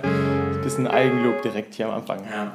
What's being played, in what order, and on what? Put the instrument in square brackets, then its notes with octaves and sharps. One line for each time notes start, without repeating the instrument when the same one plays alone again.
[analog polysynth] F#2 C#3 [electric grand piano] G#3 C#4 [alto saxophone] G#4 [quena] A4
[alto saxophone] G#4 [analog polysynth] C#5